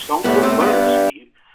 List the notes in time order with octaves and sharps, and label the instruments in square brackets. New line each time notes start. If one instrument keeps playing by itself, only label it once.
[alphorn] A2 [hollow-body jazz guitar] G3 B3
[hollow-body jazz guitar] A3 C4
[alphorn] G2 [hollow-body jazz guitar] G3 B3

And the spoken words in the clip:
são preocupantes, que